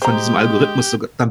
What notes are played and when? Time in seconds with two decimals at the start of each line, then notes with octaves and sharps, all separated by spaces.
0.02 G#3 G4 C5 A#5